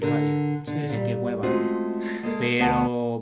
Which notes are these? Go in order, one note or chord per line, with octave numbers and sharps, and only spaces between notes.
D3 A4 A#4
D3
A#2 G3
G#3 A3 C4 C#4 F4 F#4
G#3 A#3 A4
D2 B3 F5 F#5 A5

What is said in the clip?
radio. Sí. Decía, qué hueva, güey. Pero